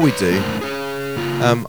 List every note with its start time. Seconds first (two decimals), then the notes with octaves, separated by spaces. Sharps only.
0.02 B4 C#5
0.31 F#2 A2 G#3 D4 A#4 C5
0.61 G#4 C#5
1.17 C#3 A#3 F4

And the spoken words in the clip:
we do, um,